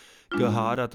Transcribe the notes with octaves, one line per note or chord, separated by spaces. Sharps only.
A#2 G#3 D4 F4